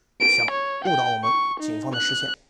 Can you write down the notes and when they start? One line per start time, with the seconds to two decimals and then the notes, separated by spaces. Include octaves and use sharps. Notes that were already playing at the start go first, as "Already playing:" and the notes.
0.21 D7
0.51 C#5
0.85 G5
1.24 C#6
1.60 D#4
1.94 F#6